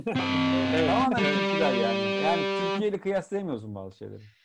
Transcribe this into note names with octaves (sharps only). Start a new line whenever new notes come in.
C4 D#5
G3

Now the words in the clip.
Öyle. Evet, Tamamen evet. kültürel yani. Yani Türkiye ile kıyaslayamıyorsun bazı şeyleri.